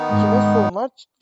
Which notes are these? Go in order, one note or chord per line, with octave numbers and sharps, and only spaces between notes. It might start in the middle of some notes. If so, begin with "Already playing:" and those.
Already playing: D#3 B3 D#4
G#2